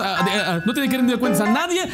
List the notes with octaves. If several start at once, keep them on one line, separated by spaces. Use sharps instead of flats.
G5 A#5 C6 E6 G#6
F#6 E7
C4
C4 D4 G#4 D5
F5 F#5 C6 A6 C7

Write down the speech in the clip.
a, no tiene que rendirle cuentas a nadie.